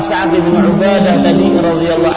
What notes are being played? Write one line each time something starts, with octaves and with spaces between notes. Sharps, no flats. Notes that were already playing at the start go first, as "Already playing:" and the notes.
Already playing: E4
E4
F4
F4
G#3
G3
G#3
G#3
G3
C#4
F4
G4
F4
E4
F4